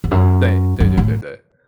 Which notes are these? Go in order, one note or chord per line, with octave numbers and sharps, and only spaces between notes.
E2
F#2
F#2
A2